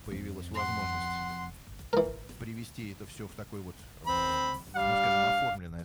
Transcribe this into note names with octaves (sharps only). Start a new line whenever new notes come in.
F2
F#5 C6
E3 A#4
C4 B5
G3 D4 F5